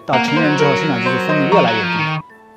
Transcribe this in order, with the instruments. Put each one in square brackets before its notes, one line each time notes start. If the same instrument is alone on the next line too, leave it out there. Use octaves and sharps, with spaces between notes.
[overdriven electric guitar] A#3 [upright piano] F#5 A#5
[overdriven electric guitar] A#3
[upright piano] C5
[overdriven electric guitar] F#3
[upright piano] A#4
C5
C5 D#5
[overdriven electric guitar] F3 [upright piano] A#5 C#6
[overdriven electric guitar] F#3
F3
D#3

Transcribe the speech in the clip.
到成人之后，生长激素分泌越来越低，